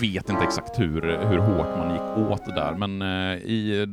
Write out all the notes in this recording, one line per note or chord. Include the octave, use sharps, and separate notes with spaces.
G3 C#4 E4 F4 G4 A4
A#3
G3 G#3 C4 G#4
E2 C#4 F#5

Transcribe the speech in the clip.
vet inte exakt hur, hur hårt man gick åt där, men eh, i de...